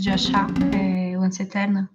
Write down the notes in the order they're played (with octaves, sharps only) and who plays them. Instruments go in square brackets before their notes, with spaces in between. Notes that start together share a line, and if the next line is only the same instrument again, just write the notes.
[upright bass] C4
B3
C4
C#4
D4
C4
C#4
G#3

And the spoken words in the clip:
de achar, é, O Antes Eterna.